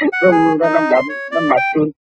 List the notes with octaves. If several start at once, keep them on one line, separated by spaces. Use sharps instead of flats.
F#5
G#4
D#4
C6
C#5
D5
G5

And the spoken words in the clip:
nó, nó bệnh, nó mệt tim,